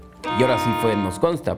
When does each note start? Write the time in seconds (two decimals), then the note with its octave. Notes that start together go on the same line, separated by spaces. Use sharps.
0.24 D#4 F4